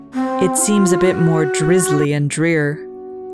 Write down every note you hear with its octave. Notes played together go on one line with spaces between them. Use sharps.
C4
F4
F#4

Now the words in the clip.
It seems a bit more drizzly and drear.